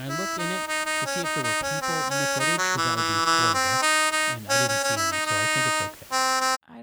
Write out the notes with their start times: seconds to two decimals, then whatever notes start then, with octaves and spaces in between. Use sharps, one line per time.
0.09 E4
0.38 D#4
0.67 D#4
0.86 D#4
1.06 C#4
1.24 D#4
1.43 D#4
1.62 C#4
1.81 C4
2.10 C#4
2.39 D#4
2.58 F#3
2.77 E3
2.96 E3
3.25 E3
3.54 C4
3.82 D#4
4.11 D#4
4.49 C#4
4.68 C#4
4.83 C#4
4.96 E4
5.12 D#4
5.26 D#4
6.12 C4
6.40 C4